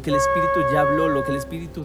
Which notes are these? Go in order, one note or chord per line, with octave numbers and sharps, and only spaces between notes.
C#5